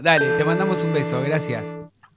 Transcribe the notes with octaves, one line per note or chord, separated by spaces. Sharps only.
E3 D4 A4 G6